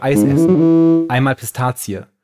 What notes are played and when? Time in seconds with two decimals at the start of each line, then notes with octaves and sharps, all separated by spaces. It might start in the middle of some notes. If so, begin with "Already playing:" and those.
0.14 G#2
0.25 C#3
0.37 E3
0.48 F#3
0.55 D3
0.59 E3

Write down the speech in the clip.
Eisessen. Einmal Pistazie.